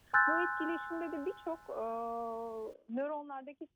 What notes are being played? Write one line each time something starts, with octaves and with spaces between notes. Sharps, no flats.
G#5 C6 E6 F#6 G6 A6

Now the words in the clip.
Bu etkileşimde de birçok e, nöronlardaki